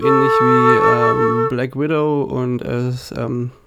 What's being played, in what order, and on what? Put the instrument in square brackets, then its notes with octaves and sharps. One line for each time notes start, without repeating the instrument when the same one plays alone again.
[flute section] A4 C#6 E6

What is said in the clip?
ähnlich wie ähm, Black Widow und äh, ähm,